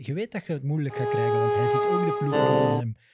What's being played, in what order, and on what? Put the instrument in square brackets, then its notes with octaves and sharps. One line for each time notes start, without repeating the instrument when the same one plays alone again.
[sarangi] G#4
[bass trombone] C2 [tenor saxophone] D3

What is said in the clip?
Je weet dat je het moeilijk gaat krijgen, want hij ziet ook de ploeg rondom hem.